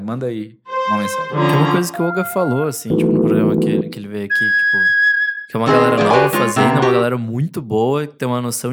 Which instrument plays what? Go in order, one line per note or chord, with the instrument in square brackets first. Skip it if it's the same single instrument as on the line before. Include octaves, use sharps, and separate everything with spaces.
[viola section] C5
D3 F3 C#4 A#5
[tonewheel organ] F5
D#3 E3 F#3 A3 B3
[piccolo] G#6
[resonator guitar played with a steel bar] D#3 C4 G#4 D#5
F3 B3 G#4 D5
F#4 G4 B4 C5 D5 G#5
G#3 F4 C#5
C3 A#3 B3
F#4 G4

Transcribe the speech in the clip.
Manda aí uma mensagem. Que é uma coisa que o Olga falou, assim, tipo, no programa que ele, que ele veio aqui, tipo... Que é uma galera nova fazendo, é uma galera muito boa, que tem uma noção